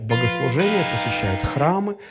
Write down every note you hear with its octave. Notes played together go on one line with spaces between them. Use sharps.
F3 F4 B4 C6
D#4 B4 F5 G5 A#5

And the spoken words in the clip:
богослужения, посещают храмы,